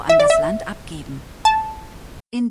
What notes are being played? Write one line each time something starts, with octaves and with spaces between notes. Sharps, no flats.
E5
D5
E5
A5